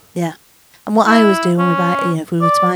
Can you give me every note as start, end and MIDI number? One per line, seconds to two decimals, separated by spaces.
1.07 1.50 64
1.58 2.10 61
2.41 2.69 74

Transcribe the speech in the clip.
Yeah. And what I always do when we buy, you know, if we were to buy